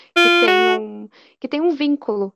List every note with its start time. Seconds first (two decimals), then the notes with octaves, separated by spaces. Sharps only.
0.16 F4
0.47 F#4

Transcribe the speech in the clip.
que tem um, que tem um vínculo.